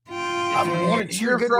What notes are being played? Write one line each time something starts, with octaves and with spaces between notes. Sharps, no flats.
F4 G5
F3 C5